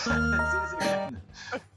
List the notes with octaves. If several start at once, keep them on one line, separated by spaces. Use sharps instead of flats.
D#2 A#3 F6
D#5 A#5
G3 D5